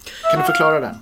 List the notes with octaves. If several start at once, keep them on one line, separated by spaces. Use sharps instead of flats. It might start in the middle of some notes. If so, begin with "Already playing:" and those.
E5
F#4
F5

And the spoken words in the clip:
Kan du förklara den?